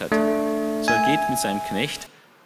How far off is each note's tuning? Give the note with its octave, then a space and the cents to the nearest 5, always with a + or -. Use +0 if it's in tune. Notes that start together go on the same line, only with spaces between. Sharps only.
A3 +0 D4 +0
E5 -20 G#5 +0